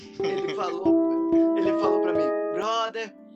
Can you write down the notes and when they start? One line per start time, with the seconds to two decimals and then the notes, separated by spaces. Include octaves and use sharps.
0.20 G4
0.85 E4
1.32 E4
1.65 D#5
1.84 G#4
2.15 D#5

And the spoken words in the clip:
ele falou, ele falou pra mim, brother,